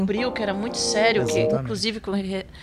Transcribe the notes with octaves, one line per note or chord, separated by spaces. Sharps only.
G2 F3 C4
A#2 F3
G2 D#3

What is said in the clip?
cumpriu, que era muito sério, que, inclusive com re-